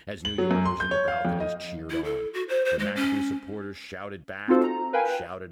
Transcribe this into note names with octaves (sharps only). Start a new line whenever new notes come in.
F#7
F#3
F#2
C6
G6
C#5
F5
F2
D#5
E4
A4
F#4
C5
C5
G#3
C#4
C4 D#4 F4 F#4 A4 C5
A#5
A#4 B4 F5 G5 G#5